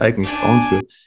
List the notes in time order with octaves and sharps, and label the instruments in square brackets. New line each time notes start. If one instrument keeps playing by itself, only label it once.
[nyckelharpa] D4 G#5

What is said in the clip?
eigentlich Frauen für